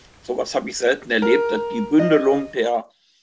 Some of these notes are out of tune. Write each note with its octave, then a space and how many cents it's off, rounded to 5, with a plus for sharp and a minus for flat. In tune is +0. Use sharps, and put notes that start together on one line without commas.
A#4 +10
D#5 -15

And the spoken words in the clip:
Sowas habe ich selten erlebt, dass die Bündelung der